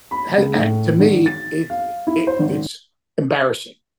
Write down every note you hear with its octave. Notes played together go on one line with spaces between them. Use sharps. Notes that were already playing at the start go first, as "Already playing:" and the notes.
B5
C#2
A2
G#1
A6
F5
E4
C5
G#1